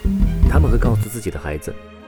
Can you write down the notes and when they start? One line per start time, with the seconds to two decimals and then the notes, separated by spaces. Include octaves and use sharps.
0.05 G3
0.20 F1 E3
0.43 D3 F4
0.55 D#2
0.68 D1
0.85 G#2